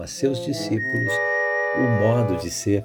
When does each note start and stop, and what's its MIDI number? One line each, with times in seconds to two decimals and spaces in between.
0.16 0.47 53
0.50 0.74 44
0.50 0.74 52
0.50 0.69 76
0.77 0.99 48
0.77 2.09 94
1.07 2.40 68
1.07 2.40 71
1.07 2.40 74